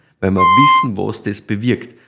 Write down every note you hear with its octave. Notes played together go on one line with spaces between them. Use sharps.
C6